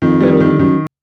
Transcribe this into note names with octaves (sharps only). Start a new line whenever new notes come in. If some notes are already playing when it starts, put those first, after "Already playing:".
F2 D#3
G3
D#3
F#2 D#3